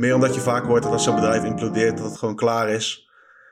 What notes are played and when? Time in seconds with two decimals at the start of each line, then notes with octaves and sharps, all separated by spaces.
0.10 G3 D#4 G4
0.28 G#3 G4 B4
0.46 D3
0.64 D2
0.82 D#3 F4 G#4
1.00 G#3
1.08 D4 F4
1.18 F2
1.35 D2
1.53 F3
1.70 F3
1.89 G#1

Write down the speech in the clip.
Meer omdat je vaak hoort dat als zo'n bedrijf implodeert, dat het gewoon klaar is.